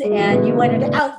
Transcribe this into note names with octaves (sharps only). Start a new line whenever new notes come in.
G#3 G#4
F#3
E3 G#3
B2 D3 B4
A2 C#3 B4
D5